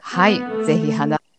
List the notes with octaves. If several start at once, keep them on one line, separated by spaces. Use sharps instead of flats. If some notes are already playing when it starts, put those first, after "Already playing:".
B3
A3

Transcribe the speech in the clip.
はい。ぜひ話